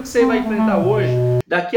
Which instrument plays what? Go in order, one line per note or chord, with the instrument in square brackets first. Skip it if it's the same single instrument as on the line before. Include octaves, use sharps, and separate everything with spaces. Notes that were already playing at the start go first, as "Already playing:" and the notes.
[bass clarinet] C4
B3
A3
A3
G3
B2
C3
B2